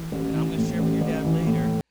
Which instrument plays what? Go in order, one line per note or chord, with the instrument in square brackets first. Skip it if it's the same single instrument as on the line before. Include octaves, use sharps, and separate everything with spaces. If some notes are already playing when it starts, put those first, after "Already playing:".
Already playing: [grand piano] E3
A1
E3
A2
A1
A1
E3
A2